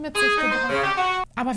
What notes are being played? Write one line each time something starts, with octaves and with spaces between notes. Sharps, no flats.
G#4
D#4
C5
C#3
G4
F#4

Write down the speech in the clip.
mit sich gebracht. Aber